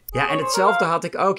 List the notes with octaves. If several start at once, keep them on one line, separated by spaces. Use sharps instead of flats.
G#4
C#5
C5
A#4
F5